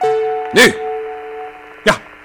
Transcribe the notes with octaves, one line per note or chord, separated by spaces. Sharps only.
A4 F#5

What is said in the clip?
Nu! Ja,